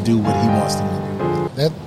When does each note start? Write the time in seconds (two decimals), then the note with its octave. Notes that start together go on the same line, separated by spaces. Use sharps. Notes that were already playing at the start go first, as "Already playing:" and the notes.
Already playing: A#2 F3 G#3
0.25 G2 D3 G3 F5 G#5
0.49 D#5 G5
1.19 F2 D3 F3 G#4 C5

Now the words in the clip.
do what he wants them to do. That